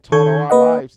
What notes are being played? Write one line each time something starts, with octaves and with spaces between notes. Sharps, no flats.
D#3 A4 C#6 G6 G#6
A#3 B4 D#5 F#5